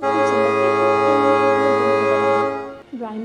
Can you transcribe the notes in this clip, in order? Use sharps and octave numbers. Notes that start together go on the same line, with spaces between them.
A2 C#4 G#4